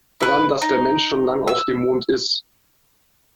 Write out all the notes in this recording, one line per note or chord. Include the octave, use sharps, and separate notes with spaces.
E4 B4
D#4
E6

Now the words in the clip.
daran, dass der Mensch schon lange auf dem Mond ist.